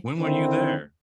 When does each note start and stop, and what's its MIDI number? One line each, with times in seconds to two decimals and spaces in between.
0.19 0.75 50
0.19 0.75 51
0.19 0.75 60
0.19 0.75 64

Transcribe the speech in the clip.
When were you there?